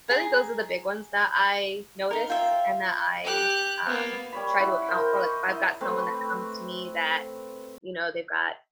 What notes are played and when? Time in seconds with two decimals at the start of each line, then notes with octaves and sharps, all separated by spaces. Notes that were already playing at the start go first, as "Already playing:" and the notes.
0.08 G#4 A#5
2.11 D#4 A#4
2.30 F4 E5 G5
3.24 G4 F#6
3.86 A#3 B3
4.32 G3 C#5 B5
4.60 E4 F#5
4.88 A#4 C5 G5 B5
5.13 D#5 C#6
5.48 E4 D#5
5.81 A3 C4 B4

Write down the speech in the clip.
So I think those are the big ones that I notice and that I um, try to account for. Like if I've got someone that comes to me that, you know, they've got